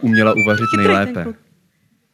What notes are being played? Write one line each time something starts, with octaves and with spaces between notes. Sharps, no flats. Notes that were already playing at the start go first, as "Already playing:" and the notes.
G#6
E6
D7
F#6
E6